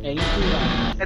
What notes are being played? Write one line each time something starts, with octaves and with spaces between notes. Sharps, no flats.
D4 E4 B4 E5
F3 G#3 F#4 A#4 B4
D#3 F3 A3 A#3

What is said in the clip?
É Entourage. É